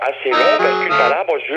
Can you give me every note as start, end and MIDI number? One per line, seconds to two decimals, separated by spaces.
0.33 0.54 63
0.33 0.54 82
0.33 0.54 88
0.59 0.84 54
0.59 0.84 68
0.90 1.08 57
0.90 1.08 77
0.90 1.08 87